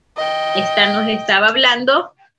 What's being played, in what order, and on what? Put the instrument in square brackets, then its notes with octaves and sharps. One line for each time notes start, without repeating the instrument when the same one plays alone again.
[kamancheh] D#5 G5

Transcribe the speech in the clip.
esta nos estaba hablando